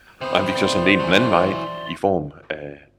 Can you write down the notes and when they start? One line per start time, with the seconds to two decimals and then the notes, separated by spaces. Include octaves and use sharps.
0.21 C3 B3 C5
0.55 D5 C6
1.00 E3 F#3